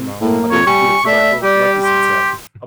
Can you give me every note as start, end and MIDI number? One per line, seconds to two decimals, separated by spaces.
0.21 0.39 45
0.21 0.60 58
0.51 0.64 41
0.51 0.64 73
0.67 0.96 55
0.67 1.01 80
0.67 1.02 85
1.06 1.34 57
1.06 1.32 74
1.06 1.35 76
1.43 2.29 55
1.43 1.78 67
1.43 1.71 74
1.83 2.29 67
1.83 2.35 84